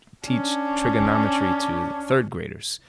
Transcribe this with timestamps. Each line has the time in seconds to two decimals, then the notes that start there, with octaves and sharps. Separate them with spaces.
0.26 C#4 D4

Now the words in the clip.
teach trigonometry to third graders?